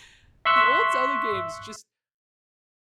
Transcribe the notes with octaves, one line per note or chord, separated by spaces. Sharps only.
E5 C6 C#6 E6 F#6